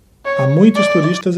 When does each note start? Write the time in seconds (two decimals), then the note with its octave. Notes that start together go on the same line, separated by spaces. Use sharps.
0.25 C#5
0.76 D5